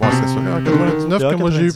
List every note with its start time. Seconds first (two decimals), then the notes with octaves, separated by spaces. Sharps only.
0.02 B2
0.10 C3
0.66 D#3
0.72 D3
0.87 D#3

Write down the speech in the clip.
Ouais, c'est ça. En 99 le que moi j'ai eu 99.